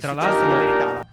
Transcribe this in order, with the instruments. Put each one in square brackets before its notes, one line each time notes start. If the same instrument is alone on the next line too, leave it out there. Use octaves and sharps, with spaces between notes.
[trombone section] A#2 D4 D#4 G4 A#4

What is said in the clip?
tra successo che meritava.